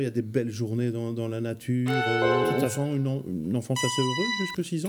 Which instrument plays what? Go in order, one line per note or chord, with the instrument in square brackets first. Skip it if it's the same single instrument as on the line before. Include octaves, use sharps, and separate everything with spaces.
[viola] A4 F#5
[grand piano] G#4 C5
[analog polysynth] B5